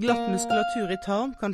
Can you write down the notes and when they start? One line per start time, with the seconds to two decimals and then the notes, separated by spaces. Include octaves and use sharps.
0.08 A#3
0.50 F5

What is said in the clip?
glatt muskulatur i tarm kan